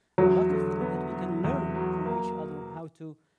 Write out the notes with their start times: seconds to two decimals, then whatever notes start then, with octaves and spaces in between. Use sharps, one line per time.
0.18 E2 F#3
0.50 D3
0.81 B3
1.12 F#3
1.44 E2
1.75 F#3
2.06 A#3